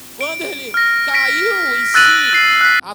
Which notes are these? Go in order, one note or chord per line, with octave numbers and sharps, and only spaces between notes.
D7
F6 A#6
A#6 B6 D7
E6 F#6 A6 D#7 F#7
F#6 C7
F#6 B6